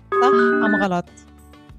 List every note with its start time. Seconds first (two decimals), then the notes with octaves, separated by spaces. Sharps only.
0.12 G4 D#6
0.33 A#3
0.39 F#6
0.53 D4
0.66 A6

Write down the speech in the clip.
صح أم غلط؟